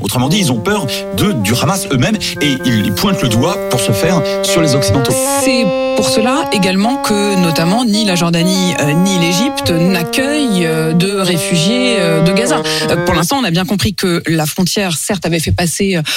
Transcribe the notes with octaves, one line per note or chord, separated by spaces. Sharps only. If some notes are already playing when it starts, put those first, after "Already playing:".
D#3
F3
F3
G3
A#3
D#4
C#4
G3
F3
F3
F3
G3
F3
G3
G3
A#3
C4
C#4
C4
C#4
C#4
D#4
C#4
D#4
C#4
C4
A#3
G#3
G3
F3
G3
D#3
D#3
D#3
F3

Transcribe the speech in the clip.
Autrement dit, ils ont peur de du Hamas eux-mêmes et ils pointent le doigt pour se faire sur les Occidentaux. Pour cela également que notamment ni la Jordanie euh, ni l'Égypte n'accueillent euh, de réfugiés euh, de Gaza. Pour l'instant, on a bien compris que la frontière, certes, avait fait passer